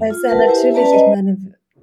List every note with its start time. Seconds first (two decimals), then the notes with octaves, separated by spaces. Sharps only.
0.10 F4
0.28 A#4 B4 F#5 A5
0.47 E4 G4 C5 E5 G#5
0.74 C#4 B4 D5 A5 A#5
0.92 C5 D#5 G#5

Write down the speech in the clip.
weil es ja natürlich ich meine,